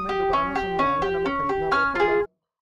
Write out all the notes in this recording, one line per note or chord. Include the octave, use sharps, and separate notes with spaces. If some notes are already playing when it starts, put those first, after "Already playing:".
Already playing: D#6
G4
C#4
G4
C#4
G4
C#4
G4
C#4 F6
F4 G#4